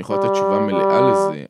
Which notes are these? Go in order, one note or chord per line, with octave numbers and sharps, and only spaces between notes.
G3
G3